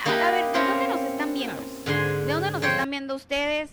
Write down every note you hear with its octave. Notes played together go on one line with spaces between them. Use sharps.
A#3 D#4 E4 G4 A#4 B4
C4 C#4 E4 F4 A#4 C5
G#2 D3 G#5 C6
F2 C5 C#5 G5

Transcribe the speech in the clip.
a ver, ¿desde dónde nos están ¿Cómo la viendo? ¿De dónde nos están viendo ustedes?